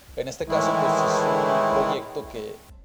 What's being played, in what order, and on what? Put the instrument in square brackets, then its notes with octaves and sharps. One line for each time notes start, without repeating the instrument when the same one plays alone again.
[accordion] A2 D#3 E3 G#3 A3 E4